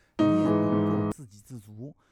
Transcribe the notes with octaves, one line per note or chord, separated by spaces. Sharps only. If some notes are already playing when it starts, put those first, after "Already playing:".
G#2 D#4
E3 G#3
G#2